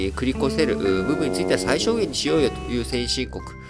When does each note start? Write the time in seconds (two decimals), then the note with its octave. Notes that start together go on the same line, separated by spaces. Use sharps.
0.35 A3
0.85 F#2 F4 F6
1.77 G#2
2.27 D#3 F#4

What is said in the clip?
繰り越せる部分については最小限にしようよという先進国